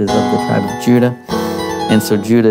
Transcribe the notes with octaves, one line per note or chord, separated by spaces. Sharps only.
B2 G#3 B3 G#5
B5
A5
F#2 E3 A3
B5
A5
G#5
F#5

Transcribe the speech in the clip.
is of the tribe of Judah. And so Judah